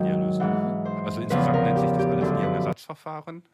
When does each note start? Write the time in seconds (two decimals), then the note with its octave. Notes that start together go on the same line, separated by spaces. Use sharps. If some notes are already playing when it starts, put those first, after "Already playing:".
Already playing: G#2 D#3 F#3 G5
0.40 G#2 E3 F#5
0.85 C5
1.30 E2 C#3 F3 B4
1.53 A#4
1.76 G4
1.99 G4
2.21 F#2 D3 F3 A4
2.43 B4